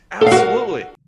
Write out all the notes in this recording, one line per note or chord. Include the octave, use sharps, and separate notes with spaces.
A4
F5
F#4
A#4